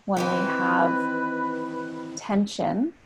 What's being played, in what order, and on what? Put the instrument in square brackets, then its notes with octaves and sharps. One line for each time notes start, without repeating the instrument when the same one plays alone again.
[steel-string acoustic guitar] D#3 E3 C4 [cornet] B4